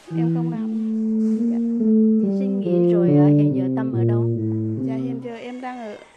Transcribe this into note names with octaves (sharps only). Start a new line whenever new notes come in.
E3
A3
A#3
A3
G3
F3
D3
C3
A#2
A2
C3